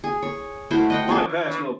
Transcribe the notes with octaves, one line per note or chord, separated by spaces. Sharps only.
G#4
C#5
A3 E4 F#4 C5
D#5 F#5 G5
C4 F4 G#4 A4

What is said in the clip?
League? Because my personal